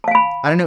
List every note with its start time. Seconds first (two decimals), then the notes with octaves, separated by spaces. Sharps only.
0.04 A5
0.08 F5
0.11 G#5
0.15 B5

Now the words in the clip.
I don't know.